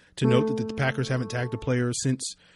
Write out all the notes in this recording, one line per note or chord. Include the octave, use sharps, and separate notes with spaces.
A3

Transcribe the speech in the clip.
to note that the Packers haven't tagged a player since